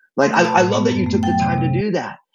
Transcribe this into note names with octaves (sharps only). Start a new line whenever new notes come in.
A3 C6
B5
B2
A5
A2
B3
F#2
A3
F#3 G5
C3
C3